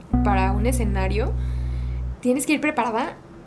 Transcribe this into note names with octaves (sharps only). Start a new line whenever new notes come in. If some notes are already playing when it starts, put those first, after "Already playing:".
B1 B3